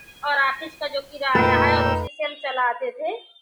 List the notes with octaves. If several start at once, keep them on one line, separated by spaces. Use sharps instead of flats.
F1 F2 A#2 D#4 B4 G5 E6